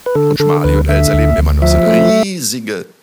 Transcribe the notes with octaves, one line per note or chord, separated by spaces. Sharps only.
B4
D3 A4
D3 A4
D2 B4
D3 E5
D2
D2
F3 E5
A3